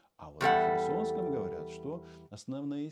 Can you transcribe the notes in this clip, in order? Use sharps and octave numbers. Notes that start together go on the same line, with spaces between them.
E2 G3 A4 F#5